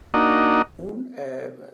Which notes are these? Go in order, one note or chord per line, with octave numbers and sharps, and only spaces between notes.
A#3 D4 D#4 F#4 D#5